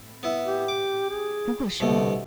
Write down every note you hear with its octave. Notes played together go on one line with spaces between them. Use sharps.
B3 E4
G4
D6
G#4
C2 B2 D3 A3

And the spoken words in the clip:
如果说